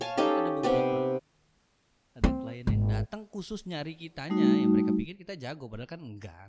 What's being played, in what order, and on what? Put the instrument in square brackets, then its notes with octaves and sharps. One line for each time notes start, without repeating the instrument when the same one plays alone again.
[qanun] C#5 F5 G#5 A5
C#4 D#4 G4 A4
C3 B3 G4 B4
[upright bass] C4
G#1
[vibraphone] G3 A3 D#4 F#4